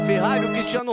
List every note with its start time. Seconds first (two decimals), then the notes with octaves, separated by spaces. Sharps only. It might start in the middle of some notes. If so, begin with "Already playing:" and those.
Already playing: D#3 G#3 E5
0.32 E5